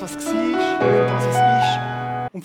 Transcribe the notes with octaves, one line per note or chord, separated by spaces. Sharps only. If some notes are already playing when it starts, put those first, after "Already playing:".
Already playing: D3 D4
E4
F#4
B2 G#3 B3 G#4
B4
F#5
G#5